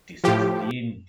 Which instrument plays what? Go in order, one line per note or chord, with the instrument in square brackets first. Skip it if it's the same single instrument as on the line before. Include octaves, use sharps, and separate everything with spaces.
[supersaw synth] A2 F3 G4